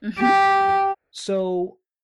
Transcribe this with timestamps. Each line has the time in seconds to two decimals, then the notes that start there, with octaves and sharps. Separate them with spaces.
0.20 G4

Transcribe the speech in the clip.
Mm-hmm. So